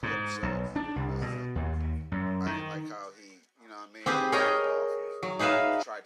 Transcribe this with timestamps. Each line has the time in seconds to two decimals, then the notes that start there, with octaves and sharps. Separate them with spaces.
0.03 G#2
0.43 B1
0.76 D4
0.96 C2
1.22 B2
1.55 D#2
2.12 F#2
2.46 D#3
4.06 C4 G4 G#4 B4
4.32 G#4 A#4 C#5 D#5 G5
5.23 F#3
5.39 D#4 G#4 B4 E5 F5